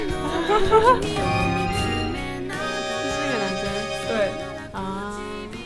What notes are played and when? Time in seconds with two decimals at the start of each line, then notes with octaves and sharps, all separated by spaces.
0.14 F#2 E3
1.16 A#1 G#2 F3 G4 C#5 D#5 D#6
1.67 E1 F#2 F#4 G#4 F6 C7
2.60 G4 C#5 D#5